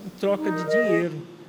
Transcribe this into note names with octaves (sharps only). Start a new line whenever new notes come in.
D#4
D#4
A#4
D#5
G#4